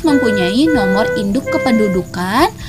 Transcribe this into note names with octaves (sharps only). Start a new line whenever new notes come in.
B4
B4
C5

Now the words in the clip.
mempunyai nomor induk kependudukan.